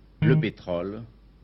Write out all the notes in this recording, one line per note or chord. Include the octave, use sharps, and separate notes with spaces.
D#3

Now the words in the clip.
le pétrole,